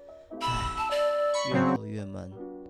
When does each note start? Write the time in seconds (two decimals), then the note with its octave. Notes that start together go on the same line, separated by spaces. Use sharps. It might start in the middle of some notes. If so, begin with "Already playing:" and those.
0.42 B5 E6
0.78 A5
0.91 D5
1.33 B5 C#6
1.51 C#3 F#3 C4